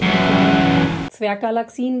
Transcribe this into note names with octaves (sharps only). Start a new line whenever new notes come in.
F#2 E3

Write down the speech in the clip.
in kleinen Zwerggalaxien